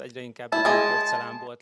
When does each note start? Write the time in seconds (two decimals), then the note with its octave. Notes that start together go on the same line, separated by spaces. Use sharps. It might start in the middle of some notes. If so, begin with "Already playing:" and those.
0.52 E4 A5
0.65 G#3 G#4